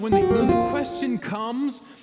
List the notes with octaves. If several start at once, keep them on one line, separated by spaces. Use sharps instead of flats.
G4
F#4
A#3
C4
F4